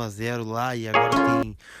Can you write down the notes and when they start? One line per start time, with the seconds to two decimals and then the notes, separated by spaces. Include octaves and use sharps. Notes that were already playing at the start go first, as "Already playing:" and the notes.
0.94 A#3 G#4 C#5
1.12 C#4 F4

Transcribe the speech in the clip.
a 0 lá e agora tem